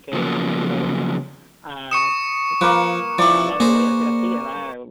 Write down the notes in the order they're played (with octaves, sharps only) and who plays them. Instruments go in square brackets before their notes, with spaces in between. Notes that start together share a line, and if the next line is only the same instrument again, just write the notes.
[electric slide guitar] C#3 F3 F#3 A#3 B3
[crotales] C#6 C#7 E7 [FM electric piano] D#6
[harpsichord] F3 [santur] A#3 B4
[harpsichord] F3 E4 [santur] D5
[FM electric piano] A#3 [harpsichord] G#4 C5